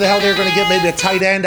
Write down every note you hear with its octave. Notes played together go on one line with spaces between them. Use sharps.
G#4
G4
G#4
B4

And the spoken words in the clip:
the hell they're going to get, maybe a tight end.